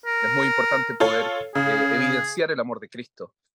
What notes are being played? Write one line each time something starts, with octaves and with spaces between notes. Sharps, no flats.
A#4
F4 A4 C#5
C#3 G#4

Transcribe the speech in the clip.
Es muy importante poder eh, evidenciar el amor de Cristo